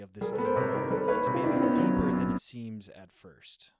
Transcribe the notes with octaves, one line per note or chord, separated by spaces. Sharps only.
G3 G#4 A#4
A4 B4
B3
A#4 C5
C3 B4 C#5
D#3 A#4 C5
G3 A4 B4
A#3 B4 C#5
C3
F4 G4
D#3 D4 E4
C4
D#3 B3 C#4
F#3
G#1
F#2